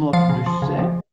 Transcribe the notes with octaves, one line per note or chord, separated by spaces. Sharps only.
F3 F5
C#3
F3
C#3
F3